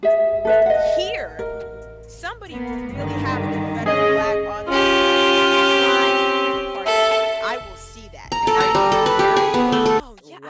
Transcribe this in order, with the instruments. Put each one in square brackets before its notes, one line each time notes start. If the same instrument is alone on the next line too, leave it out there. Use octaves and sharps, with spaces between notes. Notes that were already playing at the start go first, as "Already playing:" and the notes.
[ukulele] G#4 E5
A4 B4 E5
D#5 F#5
A#4
[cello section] A#3 B3
G2 D3 D#3
[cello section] C#4 [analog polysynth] G#4 D#5
[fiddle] C#4 G4 [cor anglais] F4
[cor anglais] C4
[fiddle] A4 [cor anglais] E5
[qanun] A#5
A4
A#5
G3
A4
B4
G4
G#4
B3
A3
A4